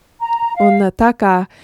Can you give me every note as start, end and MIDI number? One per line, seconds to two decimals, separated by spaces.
0.20 0.55 82
0.56 0.79 77